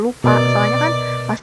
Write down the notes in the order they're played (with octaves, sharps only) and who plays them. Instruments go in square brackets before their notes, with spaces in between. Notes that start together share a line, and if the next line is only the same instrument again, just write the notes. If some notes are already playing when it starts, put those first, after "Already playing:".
[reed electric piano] B2 [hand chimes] A#4 B4 D#5 [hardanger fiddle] D5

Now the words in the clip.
lupa. Soalnya kan pas